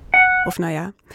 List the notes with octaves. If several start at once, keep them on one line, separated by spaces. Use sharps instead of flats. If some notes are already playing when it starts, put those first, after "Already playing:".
F#5